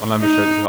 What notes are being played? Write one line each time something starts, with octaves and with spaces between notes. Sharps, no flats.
D#4